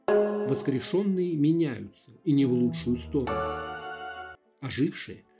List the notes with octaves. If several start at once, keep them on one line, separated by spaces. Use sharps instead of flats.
G#3
E3
D#2
F#4 A4 C#5 F5 F#5 C#6 D6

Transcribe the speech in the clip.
Воскрешенные меняются и не в лучшую сторону. Ожившие